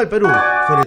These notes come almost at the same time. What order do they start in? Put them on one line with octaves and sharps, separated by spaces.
F#4 G#5 D5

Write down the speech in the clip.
el Perú, sobre